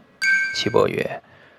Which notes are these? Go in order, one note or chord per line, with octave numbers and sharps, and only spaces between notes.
G6 C#7 D7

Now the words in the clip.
岐伯曰